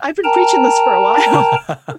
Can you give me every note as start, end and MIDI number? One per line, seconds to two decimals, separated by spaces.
0.24 1.55 70
0.24 1.55 79
0.24 1.55 81
0.24 1.55 82